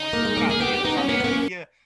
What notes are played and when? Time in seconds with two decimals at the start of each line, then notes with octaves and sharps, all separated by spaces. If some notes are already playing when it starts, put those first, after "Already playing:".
Already playing: D#4
0.13 A#3
0.25 G#3
0.37 A#3
0.50 A#3 G#4
0.60 B3 G4
0.73 G4
0.85 B3 D#4
0.97 C#4
1.08 A#3 B3
1.20 B3
1.24 A#3 C#4